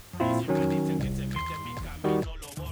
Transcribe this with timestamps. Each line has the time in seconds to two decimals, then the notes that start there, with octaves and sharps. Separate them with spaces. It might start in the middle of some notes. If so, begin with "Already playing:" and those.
0.20 A#2 C4 E4 F4
0.48 D#3 F#3 C#4
0.99 C2
1.36 C6
2.04 D#3 G3 F#4